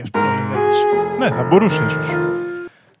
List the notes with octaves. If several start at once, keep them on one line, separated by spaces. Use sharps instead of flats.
G#2 A#4
F#4 G#4
F1
F1
D#3
F4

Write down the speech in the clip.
ας πούμε, ο Λεβέντη. Ναι, θα μπορούσε ίσως.